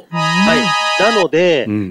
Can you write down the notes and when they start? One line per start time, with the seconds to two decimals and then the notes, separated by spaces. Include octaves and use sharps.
0.13 D#5 G#5 A#5 B5 D#6